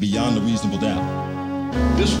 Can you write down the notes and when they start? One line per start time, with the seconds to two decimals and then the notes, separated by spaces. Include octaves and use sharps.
0.11 D2 C#3 C#4
0.51 C#4
0.91 F#2 C#3
1.70 D2 C#3 B3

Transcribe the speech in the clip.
beyond a reasonable doubt. This